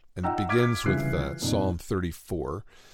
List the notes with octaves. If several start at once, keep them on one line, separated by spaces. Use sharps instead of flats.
F4 D#5 F#5 G5 A#5 E6
D6 F6 G#6 B6 D7
C2 C#3 E3 F4 F#6 C7
F2 A#2 D#4